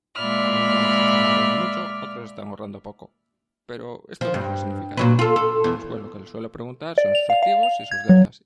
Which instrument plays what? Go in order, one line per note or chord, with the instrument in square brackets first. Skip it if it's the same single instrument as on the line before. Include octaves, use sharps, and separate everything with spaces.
[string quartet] A#2 G#3 D5 E5 B5 F6
[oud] F3
G2
A#2 F#3 B4
F4 A4
A4
E2
[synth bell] D5
F7
F5
F5
F7
G#6
F#3